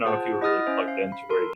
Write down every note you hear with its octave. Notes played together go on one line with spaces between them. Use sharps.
F4 G#4 C5 F#5 A5
E4 D#5 F#5 D#6 F6 A6
C#4 C5 E5
F5
B5
A4 A#4 C6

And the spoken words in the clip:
know if you were really plugged into where you